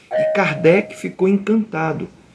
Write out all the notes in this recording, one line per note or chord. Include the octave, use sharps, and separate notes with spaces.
C5 C#5 D#5 F5 G5